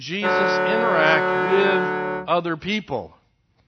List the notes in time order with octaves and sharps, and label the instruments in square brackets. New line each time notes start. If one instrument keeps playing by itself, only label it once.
[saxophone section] D2 D3 F#3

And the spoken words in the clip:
Jesus interact with other people.